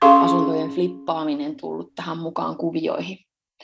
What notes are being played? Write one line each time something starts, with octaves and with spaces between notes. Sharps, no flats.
C#4 G#4 A4 F5 C6 C#6